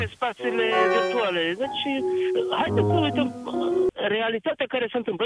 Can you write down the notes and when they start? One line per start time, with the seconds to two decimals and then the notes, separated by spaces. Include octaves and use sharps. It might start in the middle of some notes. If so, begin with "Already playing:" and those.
0.40 B2
0.71 F#3 F#4 G4
0.90 G5
1.64 G#5
1.98 F#4
2.67 G#2
2.90 F5
3.13 B3
3.53 F4
3.72 F#4